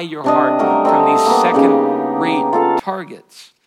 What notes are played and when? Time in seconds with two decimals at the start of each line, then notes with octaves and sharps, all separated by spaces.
0.24 C3 D4 D#5
0.59 F#3 G3 A3 A#4
0.85 C4 D#5 A5
1.26 A#3 B3
1.54 C#3 D#4 G4 F#5
2.53 F4 A4 F5